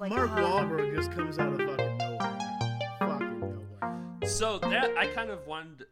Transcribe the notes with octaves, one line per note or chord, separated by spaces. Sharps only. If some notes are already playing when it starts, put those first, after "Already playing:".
F2 G4
G4
D3 G#3 G4
G#4
F2 F4
D#4
D3 G#3 F4
G4
A#2 C5
F5
G3 A#3 G5
G#5
A#2 G5
D5
G3 A#3 G#4
F4
G2
F3 A#3
G2 G#4
F3 A#3 C5
A#4
D2 C5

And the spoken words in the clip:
like, Mark "Ah." Wahlberg just comes out of fucking nowhere. Fucking nowhere. So that I kind of wanted.